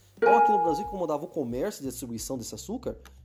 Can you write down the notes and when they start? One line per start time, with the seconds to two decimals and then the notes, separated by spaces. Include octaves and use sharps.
0.22 A#4 G#5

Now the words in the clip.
Então aqui no Brasil, que comandava o comércio e a distribuição desse açúcar,